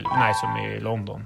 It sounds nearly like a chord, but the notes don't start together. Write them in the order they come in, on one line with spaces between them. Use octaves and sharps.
B5 C#6 G5 G6 A5